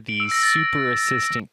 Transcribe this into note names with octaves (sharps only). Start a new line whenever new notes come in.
D7
E6
A#6
A6
A#6